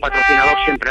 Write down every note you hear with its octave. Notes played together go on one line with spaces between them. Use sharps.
G4